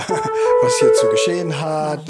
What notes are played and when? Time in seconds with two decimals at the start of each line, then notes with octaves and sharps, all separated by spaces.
0.10 A4
0.27 A4
0.46 B4
0.81 A4
0.98 C#5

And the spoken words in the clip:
was hier zu geschehen hat.